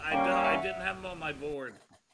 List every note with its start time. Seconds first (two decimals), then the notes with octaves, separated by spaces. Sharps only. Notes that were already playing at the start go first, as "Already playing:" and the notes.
0.11 G3 A#3 C#4 F5 G5
0.44 E5 F#5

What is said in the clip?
I don't. I didn't have him on my board.